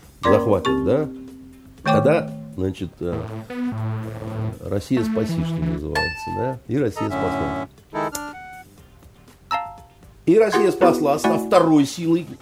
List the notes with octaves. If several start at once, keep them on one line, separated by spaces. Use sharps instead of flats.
A#3 C#4 A#4 D5 C6 D6
C4 G4 C#6
D#3 A3 C#5 G5 C#6 D6
A2
B3
A2
A3
E3
E3
A5
A4 D#5 A#5
F#2 A2 D3 C#4 E5
D#3 G#3 D#4 E4 A4
D4 F6
F#5
F5 A5 A#5 E6
F4 G4 G#4 F#5 C6 G#6
B3 E4 F#4 G#4 B4
A3 E4 F#4 D5 F#5 G#5
C6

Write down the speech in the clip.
захватят, да, тогда, значит, э, э, Россия спаси, что называется, да, и Россия спасла. И Россия спасла, став второй силой,